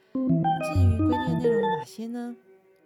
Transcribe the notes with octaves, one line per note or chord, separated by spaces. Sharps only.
C4
E3
G5
D#5
F#2
D#4
A5
E3
A#4
A5